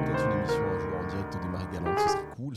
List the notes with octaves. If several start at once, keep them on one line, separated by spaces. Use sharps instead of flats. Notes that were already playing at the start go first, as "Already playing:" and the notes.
Already playing: D2 C3 D#3
C5
A#4
G4
G#4
G4